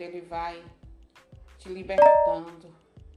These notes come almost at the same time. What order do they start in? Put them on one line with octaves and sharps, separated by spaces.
D5 A#5 D#5